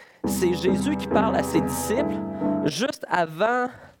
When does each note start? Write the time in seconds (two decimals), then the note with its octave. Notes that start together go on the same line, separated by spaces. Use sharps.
0.24 E2 C3 G3
0.67 E2 C3 G3
1.11 E2 C3 G3
1.54 E2 C3 G3
1.97 G2 D3 A3 E4
2.41 G2 D3 A3 E4